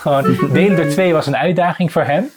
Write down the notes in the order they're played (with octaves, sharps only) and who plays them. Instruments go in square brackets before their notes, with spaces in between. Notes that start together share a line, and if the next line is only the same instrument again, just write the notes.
[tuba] F#3 [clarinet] A4
[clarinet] F#4
[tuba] F#3 [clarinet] B4
[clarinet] C#5
[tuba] D3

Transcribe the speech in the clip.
Gewoon delen door twee was een uitdaging voor hem.